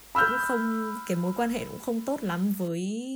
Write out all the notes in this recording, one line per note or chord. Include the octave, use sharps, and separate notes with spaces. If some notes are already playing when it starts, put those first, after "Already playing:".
B5 E6 F6 G6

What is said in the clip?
cũng không, cái mối quan hệ cũng không tốt lắm với